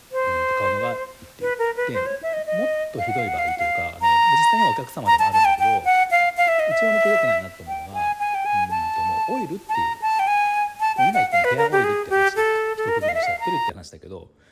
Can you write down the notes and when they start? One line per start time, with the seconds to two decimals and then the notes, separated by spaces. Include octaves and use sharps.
0.12 C5
1.41 B4
1.59 A#4
1.77 B4
1.94 C5
2.06 C#5
2.23 E5
2.33 D#5
2.46 D#5
2.98 F5
3.08 F#5
3.19 F5
3.28 F#5
3.38 F5
3.48 F#5
3.58 F5
4.02 A#5
5.06 A#5
5.19 A5
5.32 A5
5.45 G5
5.59 G5
5.85 F#5
6.11 F5
6.37 F5
6.48 E5
6.59 D#5
6.71 E5
7.68 G5
7.94 G#5
8.19 G#5
8.35 G5
8.46 G#5
8.71 A5
9.69 A5
9.75 A#5
10.02 A5
10.19 G5
10.27 G#5
10.80 A5
10.97 G5
11.14 F#5
11.32 F5
11.44 B4
11.57 A#4
11.72 G4
11.84 G#4
12.10 G4
12.36 A4
12.77 A4
12.89 A#4
13.02 D#5
13.09 F5
13.14 E5
13.23 F#5
13.27 F5
13.40 A#5